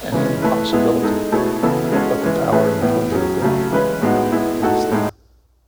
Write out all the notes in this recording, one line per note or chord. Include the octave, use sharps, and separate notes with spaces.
C#3 E3 G#3 C#4
A3 E4 B4
G#3 B3 E4
G#3 D#4 A4
B2 A3 E4 G#4 C#5
C#3 E3 B3 E4 A4
G#3 C#4 F#4 A4 C#5
E3 G#3 C#4
E3 A3 C#4 G#4 B4
A2 E3 B3
F#3 C#4 G#4
C#3 F#3 A3
E3 G#3 C#4 E4 B4
A2 G#3 B3 D#4 F#4
G#3 B3 E4
A3 D#4 F#4 A4
A2 G#3 D#4